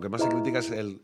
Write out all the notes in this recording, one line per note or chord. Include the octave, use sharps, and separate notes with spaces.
E4 G#4 B4 D#5 A#5 C#6